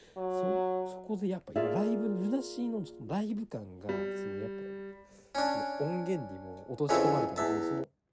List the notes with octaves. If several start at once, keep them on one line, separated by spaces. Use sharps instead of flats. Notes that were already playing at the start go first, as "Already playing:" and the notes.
F#3
A#3 F4 G#4 D5 E5
G3
C#4 D4
F2 C#3 E3 C4 E5
E2 E5 A5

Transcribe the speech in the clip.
そ、そこでやっぱ今ライブ、ルナシーのそのライブ感が、そのやっぱその音源にも落とし込まれたことで、その